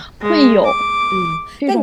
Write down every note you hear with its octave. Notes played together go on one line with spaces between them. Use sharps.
G#3
D6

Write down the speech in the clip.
会有嗯。这但。